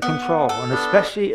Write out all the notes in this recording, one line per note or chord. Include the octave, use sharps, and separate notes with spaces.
B3
A4
B3 D4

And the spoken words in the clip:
control. And especially